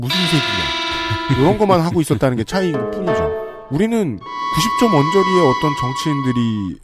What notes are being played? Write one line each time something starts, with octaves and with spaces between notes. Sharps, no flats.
E4 F4
A4
G#2
B2 A3 D#4 A4
B5 C#6